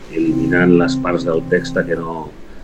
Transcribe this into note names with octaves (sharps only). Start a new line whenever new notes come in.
C#2 C#3 E3 C4
C3 E3 C4